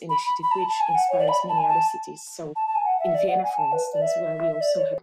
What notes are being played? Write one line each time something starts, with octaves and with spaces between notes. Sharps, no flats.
B5
B5
B5
A5
A5
G#5
F#5
C#5
D5
B5
A5
G#5
A5
A5
A5
G#5
F#5
E5
D5
F#5
G#5
A5
B4
D5
E5
D5
C#5